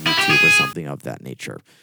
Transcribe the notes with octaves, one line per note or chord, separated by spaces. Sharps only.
E4
G4
G#4